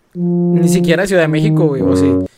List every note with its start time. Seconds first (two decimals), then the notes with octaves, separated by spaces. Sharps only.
0.16 F3
1.24 D#3
1.79 F#2